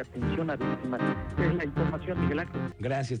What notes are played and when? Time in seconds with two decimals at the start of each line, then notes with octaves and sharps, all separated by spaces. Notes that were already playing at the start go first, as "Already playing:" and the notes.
0.22 D#2 D3 G3
0.61 D3 G3 C4 D#4
0.99 D3 G3 C4 D#4
1.38 D2 D3 F3
1.76 D2 D3 F3
2.15 F2 C3 F3
2.54 C3 F3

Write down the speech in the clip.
atención a víctimas. Es la información, Miguel Ángel. Gracias,